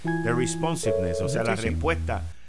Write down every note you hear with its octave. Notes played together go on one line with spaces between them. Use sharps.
E3 E4 F4 G#5 G#6
A4 A#4 C#5 E5
E2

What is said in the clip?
the responsiveness, o sea, Sí, la sí. respuesta